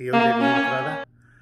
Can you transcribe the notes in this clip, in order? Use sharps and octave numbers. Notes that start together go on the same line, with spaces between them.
A#3
C#4